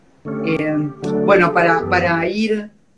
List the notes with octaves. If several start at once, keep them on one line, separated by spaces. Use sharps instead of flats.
D3 A3 C#4 G4
D3 F#3 A3 D4 A4
A4
G4
A4
F#2 E3 B3 G4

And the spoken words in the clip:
Eh, bueno, para, ir